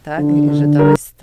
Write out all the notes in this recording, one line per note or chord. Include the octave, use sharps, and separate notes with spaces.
D3
D3
G3 A#4